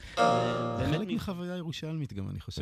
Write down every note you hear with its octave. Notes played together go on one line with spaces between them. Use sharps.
D#2 A#2 F3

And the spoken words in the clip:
זה באמת... חלק מ- מחוויה ירושלמית גם, אני חושב.